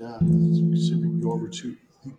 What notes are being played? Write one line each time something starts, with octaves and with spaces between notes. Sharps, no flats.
E3 F3 A3